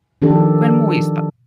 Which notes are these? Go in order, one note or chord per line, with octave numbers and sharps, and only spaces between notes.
D#3 F3 D4 G4 A4